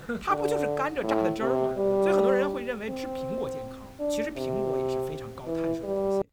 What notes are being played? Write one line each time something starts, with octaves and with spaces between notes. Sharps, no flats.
D3
A2
C3
G3
C4
D4
C3
E3
G3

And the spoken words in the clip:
它不就是甘蔗榨的汁儿吗？所以很多人会认为吃苹果健康，其实苹果也是非常高碳水的东西。